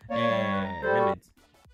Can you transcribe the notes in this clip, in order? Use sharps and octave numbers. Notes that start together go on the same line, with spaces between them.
A#3 C#5 D5
G3
B4
A#5
G3 A4 C5
F#4